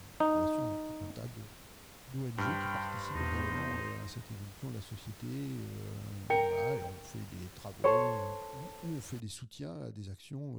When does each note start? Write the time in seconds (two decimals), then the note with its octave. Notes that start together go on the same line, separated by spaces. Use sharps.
0.20 D#4
2.38 G2 C5 G5 F6
3.15 E2 D#4
6.30 A#4 G5 C#7
7.84 A4 C5 C#5